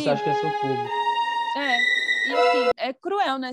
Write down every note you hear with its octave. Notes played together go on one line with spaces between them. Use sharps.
G#4 G#5
A#5
A#6 B6
B4 F5 E6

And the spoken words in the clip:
Você acha que é seu público. É, e assim, é cruel, né?